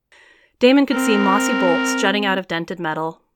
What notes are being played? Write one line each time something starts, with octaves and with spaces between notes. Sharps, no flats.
C4 A#4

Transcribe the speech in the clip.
Damon could see mossy bolts jutting out of dented metal,